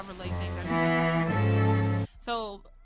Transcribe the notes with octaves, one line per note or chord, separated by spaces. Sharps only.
F2
E3 B3
G#2 F3 C#4 A4